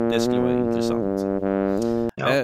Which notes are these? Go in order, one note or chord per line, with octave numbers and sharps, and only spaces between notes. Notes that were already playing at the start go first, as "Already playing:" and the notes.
Already playing: A#2
B2
A#2
G2
G2
A#2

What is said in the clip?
Det skulle vara intressant. Ja.